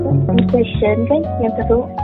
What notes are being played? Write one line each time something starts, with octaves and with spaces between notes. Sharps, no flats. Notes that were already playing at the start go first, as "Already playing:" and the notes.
Already playing: F4
C#3
F#3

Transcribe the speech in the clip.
depression kan yang teruk.